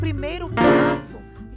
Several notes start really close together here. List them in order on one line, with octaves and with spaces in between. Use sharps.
A#3 F3 D4 C#3